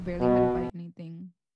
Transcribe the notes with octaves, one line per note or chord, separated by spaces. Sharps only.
B2